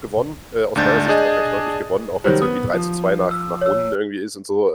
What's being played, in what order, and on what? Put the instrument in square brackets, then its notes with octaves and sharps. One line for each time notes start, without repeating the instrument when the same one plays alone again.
[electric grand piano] D2 G#2 D4 G6 A6
D4 G#4 D#5
[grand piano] D#3 F#3 G3 [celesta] C5
[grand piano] B3 [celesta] D#6
[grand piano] F3
[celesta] E6
C#5 E6